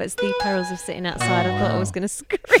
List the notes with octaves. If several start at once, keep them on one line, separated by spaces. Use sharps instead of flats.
B4
G#5
F#4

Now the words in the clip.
It's the perils of sitting outside. Oh, I thought I was going to scream.